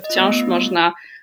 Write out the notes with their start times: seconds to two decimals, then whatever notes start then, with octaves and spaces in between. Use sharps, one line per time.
0.04 D#5
0.10 F4
0.15 B3
0.21 A3
0.26 B3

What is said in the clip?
wciąż można